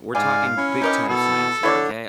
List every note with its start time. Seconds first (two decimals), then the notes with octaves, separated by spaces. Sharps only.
0.15 G#2 G3 D5 F5 G#5
0.57 C#4 E4
0.82 D#4 G4 A#4 D#5
1.08 B2 A4
1.63 D3 E4 C#5 D5